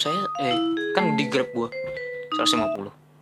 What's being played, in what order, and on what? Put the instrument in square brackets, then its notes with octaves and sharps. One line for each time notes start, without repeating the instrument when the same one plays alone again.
[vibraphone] D#6
F5
E4
G#4
A3
B4
C5
B4
D#4
E5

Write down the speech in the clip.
saya eh kan di grab gua 150